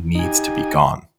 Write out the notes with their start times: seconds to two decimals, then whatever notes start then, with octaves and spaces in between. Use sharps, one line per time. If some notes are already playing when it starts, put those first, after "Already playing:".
0.15 D#4
0.19 G#5
0.23 G4